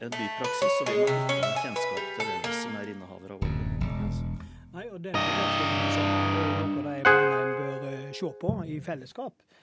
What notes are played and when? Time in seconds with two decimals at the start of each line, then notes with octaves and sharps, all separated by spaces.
0.12 A3
0.44 B4
0.62 C#5
0.86 G#3
1.07 C3
1.29 C#4
1.43 E5
1.56 G#5
1.76 B4
1.97 G3
2.20 A4
2.44 A#3
3.41 D1 F#2
3.80 E1
5.15 G2 D#5
7.05 G#4 C5 F#5